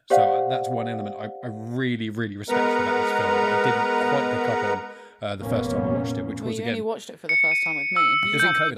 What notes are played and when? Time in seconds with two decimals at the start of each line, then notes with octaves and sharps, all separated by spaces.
0.10 G4 C5 D5 F5 F#5
2.49 G#3 B3 A#4 B4 F#5 A#5
5.42 F1 A#2 A#3 B3 C#4
7.29 C#7
7.52 D#7
7.96 E6
8.40 G6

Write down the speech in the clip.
So uh, that's one element I, I really, really respected about this film that I didn't quite pick up on uh, the first time I watched it, which Well, was you again, only watched it for the first time with me. it was in COVID.